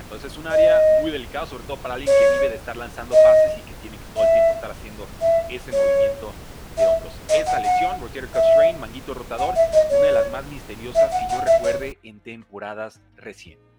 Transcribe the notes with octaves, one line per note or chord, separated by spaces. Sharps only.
D#5
C#5
D#5
E5
E5
C#5
E5
D#5
F#5
F#5
E5
F#5
E5
D#5
C#5
E5
F#5
F#5
E5
C#5